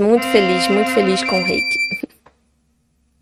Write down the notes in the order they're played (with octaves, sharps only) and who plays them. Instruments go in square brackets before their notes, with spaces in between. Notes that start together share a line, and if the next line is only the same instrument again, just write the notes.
[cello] C4 F5
[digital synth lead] D7